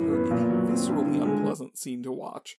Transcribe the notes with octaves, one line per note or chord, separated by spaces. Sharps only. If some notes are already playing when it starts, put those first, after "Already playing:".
Already playing: F#2 A2 E3
B3
A#2
F#3
C4
G2
D3
G#3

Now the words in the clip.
her in a viscerally unpleasant scene to watch.